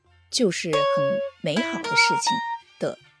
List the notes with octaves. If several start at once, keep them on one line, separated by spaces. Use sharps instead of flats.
C#5
E4
A#4
A#5